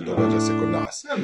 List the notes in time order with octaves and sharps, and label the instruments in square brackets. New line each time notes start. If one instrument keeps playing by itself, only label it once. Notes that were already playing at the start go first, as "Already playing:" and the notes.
[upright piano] A2 [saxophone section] D4